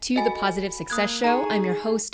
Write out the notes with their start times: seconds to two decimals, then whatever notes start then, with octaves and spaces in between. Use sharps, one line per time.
0.16 F#4 A4 D#5 G#5 B5
0.90 A#3 D#6 F#6 G#6
1.24 D#4 G#4 A4 A#5 C#6 D#7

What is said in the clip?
to the Positive Success Show. I'm your host,